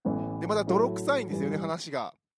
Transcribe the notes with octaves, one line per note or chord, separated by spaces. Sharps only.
A1 A2 E3 B3
A2 F#3 A3 E4
G2 E3 G3